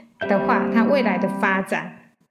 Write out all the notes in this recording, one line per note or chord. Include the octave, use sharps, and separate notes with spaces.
G3 C4 G4 E5 G6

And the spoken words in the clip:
的话，他未来的发展，